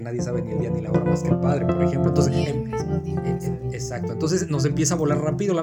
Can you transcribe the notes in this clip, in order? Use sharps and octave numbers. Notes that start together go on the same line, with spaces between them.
D2 D3 F3 C5
B4
A4
E2 D3 F3 B4
E2 D3 F3 B4
B4
C5
F2 C3 F3 D5
E5
F2 D3 F3 E5
F2 D3 F3
C2 B2 A4
A4
E2 D3 F3 G4
D2 C3 F3 G4
C2 B2
G2 F3
A4
G4
D4
F2 E3 E4
E4
C2 C3 F3 D4
E4
D2 C3 F3 F4
E3